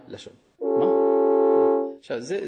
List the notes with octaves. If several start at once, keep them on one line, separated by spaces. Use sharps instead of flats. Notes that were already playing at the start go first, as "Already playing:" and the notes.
C#4 F4 G4 A4